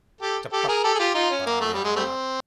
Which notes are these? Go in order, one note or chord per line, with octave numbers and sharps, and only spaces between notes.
G4 A4
G4 A4
G#4 A#4
G4 A4
G#4
F4 G4
D#4 F4
C#4
A#3
A3
G3
G#3
G3 A3 C4